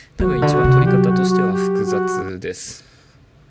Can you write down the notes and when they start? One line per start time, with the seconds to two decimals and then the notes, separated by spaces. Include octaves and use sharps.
0.20 F#3 F#4
0.36 C3
0.42 D3
0.52 F#4
0.64 C3
0.85 F#3 G4
1.08 F#4
1.30 F#4
1.53 G4
1.86 F#4